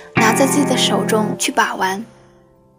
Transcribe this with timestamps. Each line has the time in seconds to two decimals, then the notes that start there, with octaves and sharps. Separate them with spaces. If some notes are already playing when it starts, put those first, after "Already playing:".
0.17 C3 F3 G#3 D#4 F#4 G4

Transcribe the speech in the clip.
拿在自己的手中去把玩。”